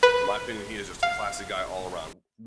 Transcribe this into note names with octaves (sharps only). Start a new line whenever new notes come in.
B4
F5